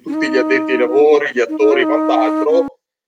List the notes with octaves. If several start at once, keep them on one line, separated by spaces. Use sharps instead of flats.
C#4
D#4
D#4
D#4
F4
D#4
C#4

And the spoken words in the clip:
tutti gli addetti ai lavori, gli attori e quant'altro